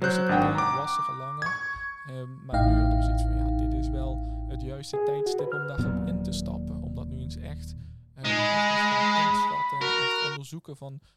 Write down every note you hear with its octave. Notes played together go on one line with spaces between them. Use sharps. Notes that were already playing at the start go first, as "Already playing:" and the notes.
F#3 C5 F#6 G6
G#1 D4 F#5 G5
A#5 D6
C#6 G#6
A1 A2 D#4 F5 G5
G#4
F#4
B4
F6
D#1 A#2 F#3 B3
A#2 G#3 D#4
B5
F#4 A#4